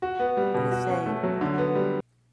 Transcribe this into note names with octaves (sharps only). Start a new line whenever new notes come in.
F#4
B3
G3
B2
F#4
C#4
A3
F#3
D3
B3
G3